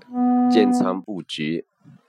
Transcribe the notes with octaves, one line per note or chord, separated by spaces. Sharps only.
B3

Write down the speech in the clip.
建仓布局、